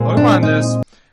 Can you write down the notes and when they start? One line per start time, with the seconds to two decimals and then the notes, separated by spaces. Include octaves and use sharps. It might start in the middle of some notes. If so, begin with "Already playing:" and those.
Already playing: A#2 G#3 C4
0.17 D4
0.43 D#4